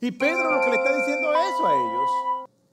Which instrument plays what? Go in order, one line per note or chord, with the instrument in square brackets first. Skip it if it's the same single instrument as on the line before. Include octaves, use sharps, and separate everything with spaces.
[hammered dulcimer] C4 [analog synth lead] D7
[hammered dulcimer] F5 A5
[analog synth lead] B5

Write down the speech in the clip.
Y Pedro lo que le está diciendo es eso a ellos.